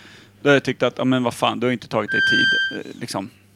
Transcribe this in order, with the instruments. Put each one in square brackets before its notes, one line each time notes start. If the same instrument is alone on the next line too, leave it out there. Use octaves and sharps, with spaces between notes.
[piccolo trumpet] G6